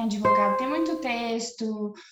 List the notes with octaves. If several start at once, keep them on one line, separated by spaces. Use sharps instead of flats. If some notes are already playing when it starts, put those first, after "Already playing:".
C5